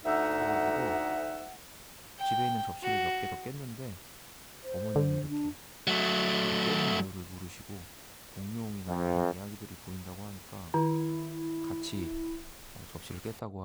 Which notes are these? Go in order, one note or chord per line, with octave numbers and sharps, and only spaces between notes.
D2 D#4 E5 F#5
G5
F#4
C5
D3
D4
F#3 A3
F2
D#3 E4